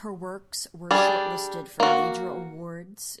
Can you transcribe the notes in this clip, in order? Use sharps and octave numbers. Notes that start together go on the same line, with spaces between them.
G3 D4 G#4
A#3 F#4